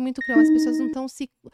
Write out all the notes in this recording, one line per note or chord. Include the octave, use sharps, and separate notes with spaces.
A#6
D#4